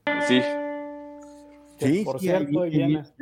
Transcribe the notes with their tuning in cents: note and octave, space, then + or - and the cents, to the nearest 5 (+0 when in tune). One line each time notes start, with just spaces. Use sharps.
D4 -15